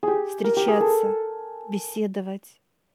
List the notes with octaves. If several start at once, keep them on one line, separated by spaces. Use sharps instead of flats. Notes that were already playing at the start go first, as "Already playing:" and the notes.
G4 G#4
A#4
G4
G#4
A4